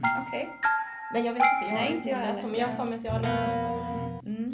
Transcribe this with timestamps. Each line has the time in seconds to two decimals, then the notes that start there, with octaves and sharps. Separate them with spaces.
0.03 G5 A#5 F6 C7
0.63 A5 F6 G#6 A#6
1.40 G5 G#5 E6 F6 C7 D7
3.08 F2 B2
3.23 A#3 B3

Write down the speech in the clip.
Okej. Men jag vet inte, jag har Nej, inte jag läst men jag har för mig att jag har läst Ja. det någonstans också. Mm. Mm.